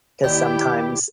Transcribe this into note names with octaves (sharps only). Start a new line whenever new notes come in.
D#2 D4 E4 G4 G5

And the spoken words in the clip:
because sometimes